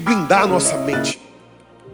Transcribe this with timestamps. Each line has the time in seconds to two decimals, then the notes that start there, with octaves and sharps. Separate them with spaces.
0.06 G5 B5 D6 E6 F6 G#6
0.33 G#3 A#3 F5 D#6 E7
0.49 C#3 G#3
0.65 E4 C#5 D#5
0.93 A#2 C#3 E4 D#5 F#6 A6